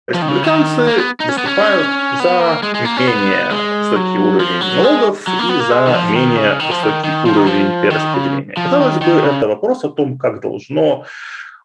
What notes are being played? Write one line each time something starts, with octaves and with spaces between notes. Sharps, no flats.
F3
D#3
C#3
D#3
A#3
B3
D#4
C#4
B3
C#4
B3
A#3
G#3
G#3
A#3
C#4
B3
G#3
F#3
F3
F#3
G#3
F#3
A#3
B3
A#3
G#3
D#3
F3
D#3
C#3
D#3
F3
D#3
D#3
F3
D#3
F3
D#3
C#3
F3
D#3
D#3
C#3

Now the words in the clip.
Республиканцы выступают за менее высокий уровень налогов и за менее высокий уровень перераспределения. Казалось бы, это вопрос о том, как должно